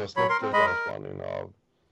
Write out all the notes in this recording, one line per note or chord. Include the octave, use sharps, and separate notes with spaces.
F#3 C#5 B5
A#4 C6
C4
G#3 D#5 B5
A#4